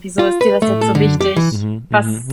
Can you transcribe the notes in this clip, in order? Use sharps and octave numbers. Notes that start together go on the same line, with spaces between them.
F4
B4
A3
A4
D3
G4
E3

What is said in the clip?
Wieso ist dir das jetzt so Mm, wichtig, mhm, was mhm.